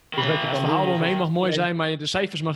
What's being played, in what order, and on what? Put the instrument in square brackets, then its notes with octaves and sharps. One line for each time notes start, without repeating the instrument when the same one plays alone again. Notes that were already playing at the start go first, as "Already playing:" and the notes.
[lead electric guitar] D#3 B5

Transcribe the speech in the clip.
Dus ja, wat je ja, het verhaal eromheen mag mooi zijn, maar de cijfers mag